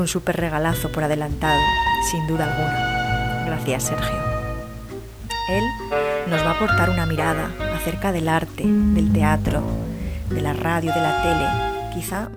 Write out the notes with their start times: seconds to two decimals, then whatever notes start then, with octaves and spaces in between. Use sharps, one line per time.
1.45 A#5
2.37 A1 B2 F#5
3.85 D#5
5.29 A#5
5.90 D3
6.32 D#4
6.68 F5
7.17 C#3
7.59 D#4
8.64 G#3
9.46 A1
10.86 F5 G#5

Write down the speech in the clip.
un súper regalazo por adelantado, sin duda alguna. Gracias, Sergio. Él nos va a aportar una mirada acerca del arte, del teatro, de la radio, de la tele, quizá